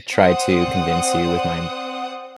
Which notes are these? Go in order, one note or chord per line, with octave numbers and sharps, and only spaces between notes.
C4 C5 D5 F#5 D#6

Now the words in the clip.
try to convince you with my